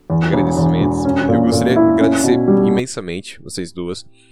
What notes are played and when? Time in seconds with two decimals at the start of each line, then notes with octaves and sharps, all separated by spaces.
0.10 E2
0.33 E1
0.57 E2
0.81 E1
1.05 C#4
1.29 A#2
1.52 A#2
1.76 E4
2.00 C#4
2.24 B2
2.48 G3